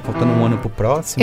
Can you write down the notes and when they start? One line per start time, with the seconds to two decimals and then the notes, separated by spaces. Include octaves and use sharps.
0.04 C3
0.14 B2 E3
0.29 C3
0.44 C3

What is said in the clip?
Faltando um ano pro próximo.